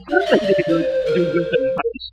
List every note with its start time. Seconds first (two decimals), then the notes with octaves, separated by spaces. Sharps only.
0.09 D5
0.19 F5
0.26 D#5
0.42 D5
0.68 C5
0.93 C5
1.05 A#4
1.18 C5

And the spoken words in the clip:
good thing to do, do good things. It's